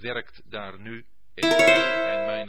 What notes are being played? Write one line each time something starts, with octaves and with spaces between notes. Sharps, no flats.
E4
A#4
C#5
C5
E4